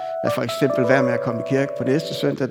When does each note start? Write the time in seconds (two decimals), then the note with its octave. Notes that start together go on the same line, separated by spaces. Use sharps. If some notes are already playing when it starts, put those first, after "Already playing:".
Already playing: E5 F#5
0.27 D5
0.49 E5
0.70 D5
0.84 B4
0.91 C#5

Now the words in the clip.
Lad for eksempel være med at komme i kirke på næste søndag.